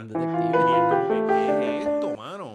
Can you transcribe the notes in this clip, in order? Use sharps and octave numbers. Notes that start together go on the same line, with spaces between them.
E3
F4
B4
F4
G4
A3
G4
D4
D4
D4